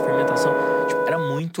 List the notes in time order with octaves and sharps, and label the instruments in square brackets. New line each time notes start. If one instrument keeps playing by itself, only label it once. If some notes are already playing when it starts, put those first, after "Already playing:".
Already playing: [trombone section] D#2 C#3 E3 G#3 B4